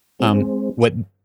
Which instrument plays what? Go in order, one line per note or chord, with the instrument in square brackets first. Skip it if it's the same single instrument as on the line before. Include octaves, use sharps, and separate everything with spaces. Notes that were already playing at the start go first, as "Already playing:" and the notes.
[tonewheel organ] G#3 C4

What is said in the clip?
um, what